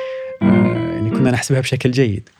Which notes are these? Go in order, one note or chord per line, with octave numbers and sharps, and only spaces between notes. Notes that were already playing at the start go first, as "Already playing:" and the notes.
Already playing: C5
G#2 G3 A#3 E4
F4
F4
E4
G3 A#3